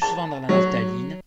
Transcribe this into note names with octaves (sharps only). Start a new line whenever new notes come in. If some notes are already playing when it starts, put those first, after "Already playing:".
A5
F#3